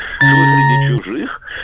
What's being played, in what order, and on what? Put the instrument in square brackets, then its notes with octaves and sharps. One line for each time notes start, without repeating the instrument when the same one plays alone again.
[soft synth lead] C#3 [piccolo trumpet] A#5 [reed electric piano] A6